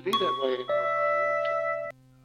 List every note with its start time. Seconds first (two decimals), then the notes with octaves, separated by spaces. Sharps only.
0.13 C#6
0.69 D5 E5